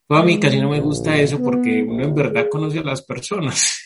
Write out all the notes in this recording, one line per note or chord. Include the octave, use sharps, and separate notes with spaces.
G#3
A#1
B3
A#1
G#4